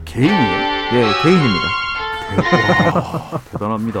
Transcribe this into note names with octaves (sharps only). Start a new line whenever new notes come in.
C4 D4 G4 A4
F#4 G4 C#5 G#5 D#6 E6
C6 C#6 F6
A4
F4 F#5 C6 A#6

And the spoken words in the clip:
오, 개인이에요? 네, 개인입니다. 대, 와, 대단합니다.